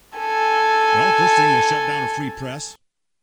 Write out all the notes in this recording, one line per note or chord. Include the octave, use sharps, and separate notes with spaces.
A4 G#5